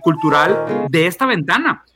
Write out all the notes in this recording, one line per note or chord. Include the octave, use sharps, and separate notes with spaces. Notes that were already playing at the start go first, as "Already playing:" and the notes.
E5
A5
A4 C5 D#5 A#5
A#2 D#3 C#4 A#4
C#3 G#3 B3 F4 G#4 A4